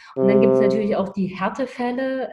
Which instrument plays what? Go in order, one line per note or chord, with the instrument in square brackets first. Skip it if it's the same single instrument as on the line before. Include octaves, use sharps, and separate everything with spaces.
[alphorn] C3